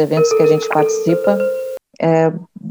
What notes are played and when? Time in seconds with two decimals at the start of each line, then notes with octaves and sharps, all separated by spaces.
0.17 A#4
0.31 A4
0.44 A#4
0.79 A4
1.09 C5
1.24 C5
1.40 C5